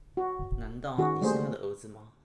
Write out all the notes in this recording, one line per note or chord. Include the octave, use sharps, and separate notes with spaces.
F#4
D#3 C#4 F#4 G#4
G3 A3 A#3 G#4 C5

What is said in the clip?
难道你是他的儿子吗？